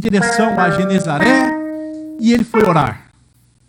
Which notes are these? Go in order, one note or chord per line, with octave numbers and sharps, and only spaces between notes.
A#3
G3
D#4
A4